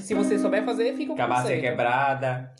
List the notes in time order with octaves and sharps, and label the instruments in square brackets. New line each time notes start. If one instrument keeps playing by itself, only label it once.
[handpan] C4 [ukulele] C#4 D#4